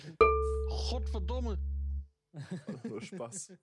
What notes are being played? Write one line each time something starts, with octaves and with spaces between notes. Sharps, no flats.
C#2 A4